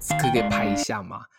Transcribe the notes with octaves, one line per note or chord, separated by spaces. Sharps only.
D#3 F5
G5
G#3 D5 F5
D5 F5
D4